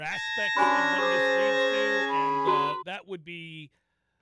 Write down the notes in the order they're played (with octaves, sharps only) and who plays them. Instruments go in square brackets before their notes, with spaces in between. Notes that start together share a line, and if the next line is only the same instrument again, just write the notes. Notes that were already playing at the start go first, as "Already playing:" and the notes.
[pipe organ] A5 G#6 A#6
[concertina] C#4 D4 [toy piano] F#4 G#5 B5
[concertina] C#4 G#4 [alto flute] C5 [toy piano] C#6 D6
[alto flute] B5
[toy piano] F#4 A#5 [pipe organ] B4